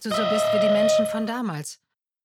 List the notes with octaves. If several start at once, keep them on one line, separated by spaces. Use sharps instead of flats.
D#5 E5